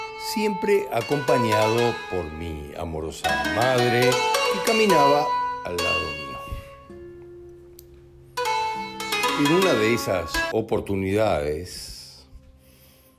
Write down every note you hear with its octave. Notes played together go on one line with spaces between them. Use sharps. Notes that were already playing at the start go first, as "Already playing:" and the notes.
Already playing: A4
C#5
B4
B4
B4
A4
G#4
F#4
E4
D#4
E4
F#4
B4
A4
C#5
B4
C#5
B4
C#5
B4
A4
A4
G#4
B3
C#4
B3
C#4
E4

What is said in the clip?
siempre acompañado por mi amorosa madre que caminaba al lado mío. En una de esas oportunidades,